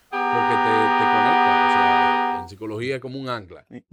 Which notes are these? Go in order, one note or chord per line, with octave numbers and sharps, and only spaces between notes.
B3 G4 G#4 F#5 A#5